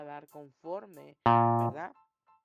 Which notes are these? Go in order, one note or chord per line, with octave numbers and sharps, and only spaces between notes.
A#2